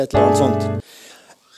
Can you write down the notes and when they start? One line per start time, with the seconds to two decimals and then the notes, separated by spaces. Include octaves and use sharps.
0.14 G2 B2 A3 D4 G#4 E5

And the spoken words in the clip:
et eller annet sånt.